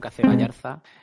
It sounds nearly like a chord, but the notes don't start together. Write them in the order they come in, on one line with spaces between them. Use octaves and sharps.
C4 G#3 B2